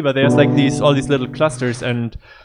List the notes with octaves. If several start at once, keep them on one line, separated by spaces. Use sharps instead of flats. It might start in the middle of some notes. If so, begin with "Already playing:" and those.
B2 D3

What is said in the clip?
But there's like these all these little clusters, and